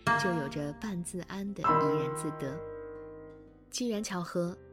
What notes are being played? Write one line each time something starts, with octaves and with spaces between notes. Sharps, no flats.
A#3
D#3 B5 C6 E6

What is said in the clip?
就有着半自安的怡然自得。机缘巧合，